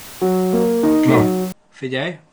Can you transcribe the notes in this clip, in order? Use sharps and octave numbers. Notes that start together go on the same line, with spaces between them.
F#3
A#3
D#4
F#3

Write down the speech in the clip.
Oké, okay. figyelj.